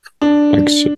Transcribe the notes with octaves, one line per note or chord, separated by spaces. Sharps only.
D4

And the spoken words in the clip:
Dankeschön.